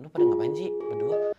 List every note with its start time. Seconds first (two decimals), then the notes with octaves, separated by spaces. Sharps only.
0.18 F4 G#4
0.49 G#4
0.81 G#4
1.12 D#5